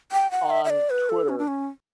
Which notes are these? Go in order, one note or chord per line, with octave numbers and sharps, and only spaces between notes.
G5
F#5
E5
E5
D5
B4
A4
C#4
D4
C#4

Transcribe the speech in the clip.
on Twitter